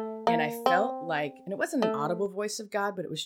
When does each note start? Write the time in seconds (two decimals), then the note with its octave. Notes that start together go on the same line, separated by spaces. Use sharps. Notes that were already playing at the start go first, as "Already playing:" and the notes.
Already playing: A3
0.27 A#3
0.66 C4
1.82 A3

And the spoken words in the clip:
and I felt like, and it wasn't an audible voice of God, but it was